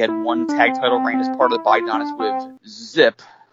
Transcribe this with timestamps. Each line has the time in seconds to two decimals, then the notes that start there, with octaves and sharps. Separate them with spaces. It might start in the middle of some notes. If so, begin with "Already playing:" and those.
0.08 E4
0.28 E4
0.49 D4
0.68 C4
0.87 C4
1.14 C4
1.41 E4
1.67 F4
1.93 D4
2.20 C4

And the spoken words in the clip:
had one tag title reign as part of the Bodydonnas with Zip,